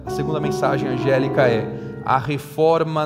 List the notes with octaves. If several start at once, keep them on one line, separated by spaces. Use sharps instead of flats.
C#2 F#4
C3
G3 F#4
D#3
G3 G4
F4
C3 E4
F4
D#3 G4
G#4
C#2 A4
A#4
A2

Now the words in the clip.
a segunda mensagem angélica é: a reforma